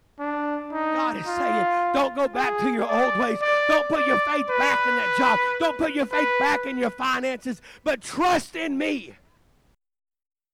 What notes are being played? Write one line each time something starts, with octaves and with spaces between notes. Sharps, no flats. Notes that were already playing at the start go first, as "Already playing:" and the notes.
D4
D#4
F4
G#4
D5
D5
D5
B4
B4